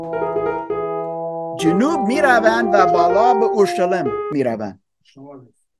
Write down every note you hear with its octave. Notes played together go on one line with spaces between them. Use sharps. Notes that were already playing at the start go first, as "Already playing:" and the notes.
Already playing: E3
A#4
G#4
G#4
A#4
E3 G#4
G4
G3 G#4
G4
F4
E4
F4
F4 G4
G#4
G#4
G4 A#4
F4
G#4